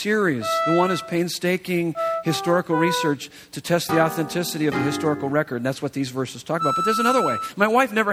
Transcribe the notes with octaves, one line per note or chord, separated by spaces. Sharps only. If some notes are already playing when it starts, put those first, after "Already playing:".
E5
E5
G4
B4
G3 A#3 B3
G2 F4 G#4 D#5
E6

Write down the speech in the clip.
series. The one is painstaking historical research to test the authenticity of the historical record. And that's what these verses talk about. But there's another way. My wife never